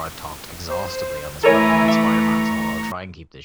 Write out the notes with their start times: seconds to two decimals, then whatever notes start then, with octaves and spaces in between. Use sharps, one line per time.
0.69 C5
1.43 E3 A3 E4 A4 A#4 C#5 G#5 A#5
1.88 E5 A#5 C#6 D6